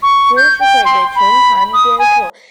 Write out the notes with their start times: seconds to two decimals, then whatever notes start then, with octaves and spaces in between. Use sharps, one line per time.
0.02 C#6
0.37 G6
0.60 G5
0.85 C6
1.15 B5
1.73 D#6
1.99 G#5